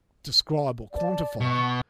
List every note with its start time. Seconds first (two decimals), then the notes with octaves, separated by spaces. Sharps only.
0.93 D5 A5
1.41 B2 C#6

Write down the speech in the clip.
describe or quantify,